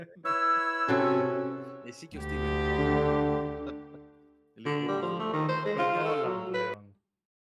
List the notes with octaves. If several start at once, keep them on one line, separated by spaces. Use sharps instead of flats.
E4 B4 C#5 E6
C3 C#4 F#4 A4
D2 G4
D3
D3
G3
F3
A3
D#3
C5
G#3
F4
A4
F#3
B4